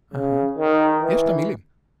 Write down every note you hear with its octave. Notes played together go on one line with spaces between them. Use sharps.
C#3
D#3
E3